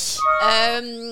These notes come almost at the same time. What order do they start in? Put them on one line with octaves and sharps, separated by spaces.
D#6 C#6 D#5 F6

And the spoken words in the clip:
Ehm,